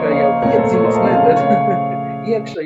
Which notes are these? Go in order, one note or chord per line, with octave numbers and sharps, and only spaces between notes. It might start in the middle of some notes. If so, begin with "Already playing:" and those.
Already playing: C#3 F3 A#3 A#4 C5 C#5 D#5
C#5 F5
A#2 A3 A#4 C#5
A4 C5
A#4 C#5
C5 D#5
F5 A5
C#3 F3 A3 F5 A5
C#5 F5